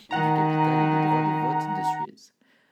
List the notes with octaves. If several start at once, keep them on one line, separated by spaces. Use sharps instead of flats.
D#3 F#5 A#5